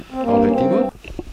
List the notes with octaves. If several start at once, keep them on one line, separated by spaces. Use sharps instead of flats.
C4
G2 A#3
C#4
G2 C4